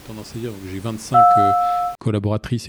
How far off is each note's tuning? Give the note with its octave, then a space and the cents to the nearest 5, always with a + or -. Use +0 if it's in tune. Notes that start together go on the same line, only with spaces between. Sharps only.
F5 +30 E6 +0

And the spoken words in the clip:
tendance à dire que j'ai 25 collaboratrices